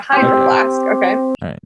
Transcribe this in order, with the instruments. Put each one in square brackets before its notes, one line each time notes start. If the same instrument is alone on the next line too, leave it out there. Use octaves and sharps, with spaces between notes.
[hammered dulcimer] C4 G4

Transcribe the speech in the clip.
hydro Okay. flask, okay? Right.